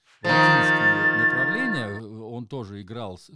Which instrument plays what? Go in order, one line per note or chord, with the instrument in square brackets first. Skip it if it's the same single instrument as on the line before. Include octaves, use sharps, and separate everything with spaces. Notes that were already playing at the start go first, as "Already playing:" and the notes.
[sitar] D#3 F3 [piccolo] A6